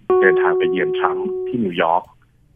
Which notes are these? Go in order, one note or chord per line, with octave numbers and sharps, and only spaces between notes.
F#4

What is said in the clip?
เดินทางไปเยือนทรัมป์ที่นิวยอร์ก